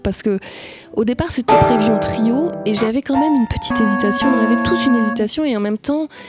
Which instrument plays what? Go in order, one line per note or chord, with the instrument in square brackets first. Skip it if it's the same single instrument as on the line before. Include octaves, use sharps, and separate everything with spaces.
[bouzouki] D#3 E3 G3 [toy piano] A4 A5
[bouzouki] E3 F3 F#4
[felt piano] F5 A5 A#5
[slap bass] B3 [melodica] C#5
[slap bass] A#3 [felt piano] E4 C5 A5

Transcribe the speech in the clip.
Parce que au départ c'était prévu en trio et j'avais quand même une petite hésitation. On avait tous une hésitation et en même temps